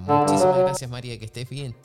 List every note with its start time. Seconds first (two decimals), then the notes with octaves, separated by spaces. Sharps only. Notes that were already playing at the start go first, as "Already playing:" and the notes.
0.08 D3
0.23 G2
0.39 F#3
0.55 F#3